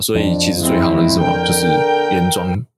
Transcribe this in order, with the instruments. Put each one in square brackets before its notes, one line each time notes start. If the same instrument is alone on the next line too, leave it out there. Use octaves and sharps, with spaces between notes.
[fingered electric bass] F2 [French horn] D4
[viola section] G#3 C4 [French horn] E4
[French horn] D3 [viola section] A#4 G5